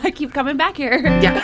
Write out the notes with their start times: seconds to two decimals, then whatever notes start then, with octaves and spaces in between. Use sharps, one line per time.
1.05 G1 F3 C4 D4